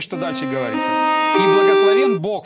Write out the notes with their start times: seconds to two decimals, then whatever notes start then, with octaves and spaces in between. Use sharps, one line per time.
0.13 C4
0.74 D#4
1.34 G4